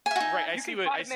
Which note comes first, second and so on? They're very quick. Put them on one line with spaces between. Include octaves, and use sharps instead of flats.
G#5 E5 F#4 D#4